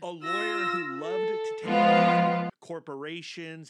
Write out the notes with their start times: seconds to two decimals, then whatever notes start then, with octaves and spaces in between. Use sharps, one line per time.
0.23 F4 E6 A#6
0.99 A4
1.65 F3 G#3 B3 F4 F5